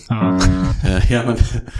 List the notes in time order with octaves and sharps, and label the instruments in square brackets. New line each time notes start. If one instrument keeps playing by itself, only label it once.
[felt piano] F#2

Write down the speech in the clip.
Ja. Eh, ja, men,